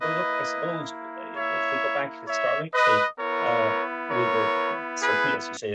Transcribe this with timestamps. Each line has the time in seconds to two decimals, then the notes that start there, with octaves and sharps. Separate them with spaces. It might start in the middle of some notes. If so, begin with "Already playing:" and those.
Already playing: A#3 E4 B4 D#5
1.37 C#5 E5
2.28 C#5 E5
2.74 B4 D#5
3.19 B3 E4 A#4 C#5
4.10 A#4 C#5
5.01 G#4 B4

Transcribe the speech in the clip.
Well, look, I suppose uh, if we go back historically, uh, we were certainly, as you say,